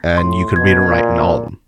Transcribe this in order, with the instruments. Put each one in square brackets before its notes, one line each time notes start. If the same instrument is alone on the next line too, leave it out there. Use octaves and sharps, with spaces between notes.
[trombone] A2 [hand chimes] C6
[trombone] B2 [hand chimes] G#6
[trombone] A#2 [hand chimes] F4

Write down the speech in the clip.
and you could read and write in all of them.